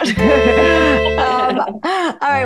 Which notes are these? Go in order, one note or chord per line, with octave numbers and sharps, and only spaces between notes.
D2 A4 C5 E5